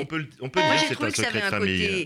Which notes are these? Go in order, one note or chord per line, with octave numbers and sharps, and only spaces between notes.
D#4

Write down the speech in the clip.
On peut, on peut, dire que c'est un secret de famille.